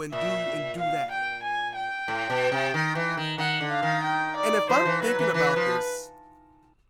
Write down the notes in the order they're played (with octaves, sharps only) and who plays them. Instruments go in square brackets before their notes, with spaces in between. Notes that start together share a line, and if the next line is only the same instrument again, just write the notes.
[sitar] A#2 [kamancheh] E5
[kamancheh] F5
G5
G#5
G5
[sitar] A2
B2
C3
D#3
E3
D#3
[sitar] D#3 [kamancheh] F#5
[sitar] D3
[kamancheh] F5
[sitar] D#3
[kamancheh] G5
D5
[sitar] F3 [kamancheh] C5
[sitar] E3
[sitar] F#3 [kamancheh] B4
[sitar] E3
E3
F3